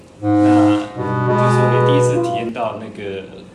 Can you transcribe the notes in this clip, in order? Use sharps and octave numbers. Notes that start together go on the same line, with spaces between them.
G#2
G2 B2
B2 G#3
B4
F4